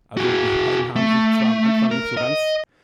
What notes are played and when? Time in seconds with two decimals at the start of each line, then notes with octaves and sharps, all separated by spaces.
0.17 F#4 G#4
0.96 A3
1.91 A#4
2.17 D#5